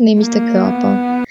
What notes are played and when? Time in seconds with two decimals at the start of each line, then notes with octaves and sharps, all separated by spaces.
0.19 A#3
0.65 B3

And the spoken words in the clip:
nämlich der Körper.